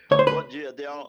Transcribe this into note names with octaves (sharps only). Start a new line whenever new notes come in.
D2 C#5
C5
B4